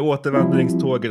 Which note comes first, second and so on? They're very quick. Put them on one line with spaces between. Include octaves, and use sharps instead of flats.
C4 E4 F3 G3